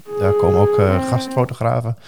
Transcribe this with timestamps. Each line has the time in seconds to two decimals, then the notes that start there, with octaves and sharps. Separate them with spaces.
0.10 G#4
0.90 C4